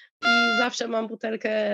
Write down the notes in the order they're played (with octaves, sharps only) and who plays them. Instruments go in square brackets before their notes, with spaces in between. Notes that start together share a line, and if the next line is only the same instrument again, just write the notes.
[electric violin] F5